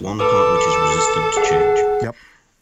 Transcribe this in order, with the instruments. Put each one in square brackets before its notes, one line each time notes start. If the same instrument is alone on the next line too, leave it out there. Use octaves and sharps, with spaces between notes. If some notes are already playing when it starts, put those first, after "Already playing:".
[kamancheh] A4 [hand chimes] B4 D6
[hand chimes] G#4 F#5